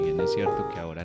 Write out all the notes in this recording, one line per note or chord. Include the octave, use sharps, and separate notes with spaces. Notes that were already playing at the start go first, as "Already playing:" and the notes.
Already playing: G4
A#4
G#4